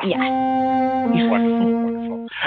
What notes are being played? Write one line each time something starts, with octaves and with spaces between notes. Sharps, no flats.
C4
A#3